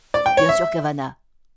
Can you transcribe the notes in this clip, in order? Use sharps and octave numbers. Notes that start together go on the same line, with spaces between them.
D5
G5
C#5
E5